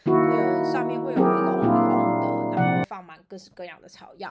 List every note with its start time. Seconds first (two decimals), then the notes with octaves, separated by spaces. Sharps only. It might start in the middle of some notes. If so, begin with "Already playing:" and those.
0.06 D#3 A#3 E4 F#4
1.16 F#3 C4 E4 G4 G#4 A#4
1.62 A#2 G3 A#3 D4 E4 F4
2.57 C3 F3 D5 F#5